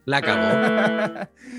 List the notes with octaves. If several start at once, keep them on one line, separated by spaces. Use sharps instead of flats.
E3 A3